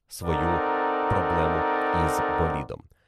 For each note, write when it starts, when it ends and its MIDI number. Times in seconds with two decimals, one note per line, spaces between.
0.25 2.64 60
0.25 2.64 63
0.25 2.64 69
0.25 2.64 70
0.25 2.64 74
0.25 2.64 78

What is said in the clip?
свою проблему із болідом.